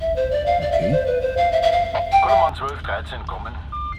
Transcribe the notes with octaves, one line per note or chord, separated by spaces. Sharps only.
E5
C5
D5
F5
D5
E5
D5
C5
B4
C5
F5
E5
E5
F5
G5
E5